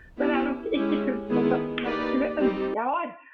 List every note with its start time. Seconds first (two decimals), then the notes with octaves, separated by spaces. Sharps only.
0.18 B3 E4 G4
0.74 G#3 C#4 E4 G4
1.29 D#3 G#3 B3 E4 G#4
1.84 A#3 D#4 G4 B4 D5
2.40 G3 C4 D#4 G4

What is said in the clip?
Men jeg er nok ikke fullt så tøff som jeg skulle ønske jeg var.